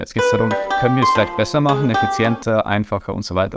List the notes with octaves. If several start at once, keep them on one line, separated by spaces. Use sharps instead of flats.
B4
G3
G4
C6
F3
G#3
G4
C#4